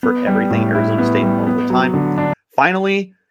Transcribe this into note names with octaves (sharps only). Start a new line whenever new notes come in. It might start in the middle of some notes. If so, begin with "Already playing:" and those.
B3
G3
A2
E4
B3
G3
B3
F#3
D3
D4